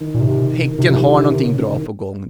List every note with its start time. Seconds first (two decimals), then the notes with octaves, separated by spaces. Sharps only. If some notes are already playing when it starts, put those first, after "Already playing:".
Already playing: D#3
0.14 A#2
0.20 C3
0.78 C3 D#3
0.88 F3
0.97 D#3
1.39 C#3
1.59 D#3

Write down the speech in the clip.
Häcken har någonting bra på gång.